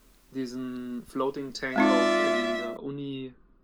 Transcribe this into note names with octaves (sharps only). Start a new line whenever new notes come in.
G#3 C4 D#4 F4 D5 E5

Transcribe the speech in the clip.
diesen Floating Tank auch in der Uni